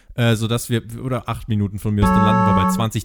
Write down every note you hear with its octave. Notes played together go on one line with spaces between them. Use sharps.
F#3 A4 C#5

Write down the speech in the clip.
äh, sodass wir, oder 8 Minuten von mir aus, dann landen wir bei 20.